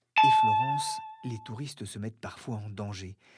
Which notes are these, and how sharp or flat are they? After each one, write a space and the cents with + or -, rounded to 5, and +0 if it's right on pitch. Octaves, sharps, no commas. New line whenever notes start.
A5 -20